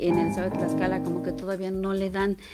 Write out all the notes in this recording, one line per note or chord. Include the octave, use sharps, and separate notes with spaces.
G#1 A2 G3 G#5 A5 D7
A#2 D#3 E3 A3 C4 D#4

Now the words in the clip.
en el estado de Tlaxcala como que todavía no le dan